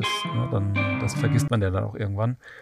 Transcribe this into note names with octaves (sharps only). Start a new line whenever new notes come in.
G#4 C6
E3
C4 D5
C2 G#2
D3 C#4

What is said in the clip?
ist. Ne? Dann, das vergisst man ja dann auch irgendwann.